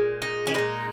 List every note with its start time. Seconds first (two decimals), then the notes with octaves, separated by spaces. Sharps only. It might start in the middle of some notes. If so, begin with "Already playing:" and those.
Already playing: A#2 G#3
0.22 D#4
0.47 C#4
0.54 A#2 G#3 D#4